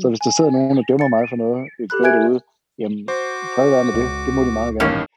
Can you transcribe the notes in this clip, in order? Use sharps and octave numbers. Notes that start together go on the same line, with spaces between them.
G#5
A6 C#7
G4 A4 B5 F#6
A#4 E5 G#5 F#6 G#6 D7
F#4 C5 D6
C#2
A1 G2 D#3 A#3 C#4